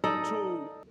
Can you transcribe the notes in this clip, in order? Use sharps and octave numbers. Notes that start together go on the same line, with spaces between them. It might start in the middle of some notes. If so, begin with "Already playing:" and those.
D#4 A4 D5 D#5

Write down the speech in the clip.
2,